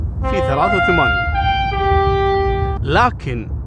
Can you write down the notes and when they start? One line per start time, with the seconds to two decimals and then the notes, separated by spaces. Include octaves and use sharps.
0.23 C4
0.63 F5
1.34 G5
1.72 G4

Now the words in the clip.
في 83 لكن